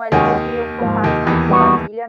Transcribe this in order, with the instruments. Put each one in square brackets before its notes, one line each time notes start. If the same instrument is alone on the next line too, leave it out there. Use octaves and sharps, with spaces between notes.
[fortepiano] D#2 D#3 [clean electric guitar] G#3 C#4 F#4
[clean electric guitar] G#2 F3 A#3
[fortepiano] D#2 D#3
E2 E3
[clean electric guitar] G3 B3 D#4 F#4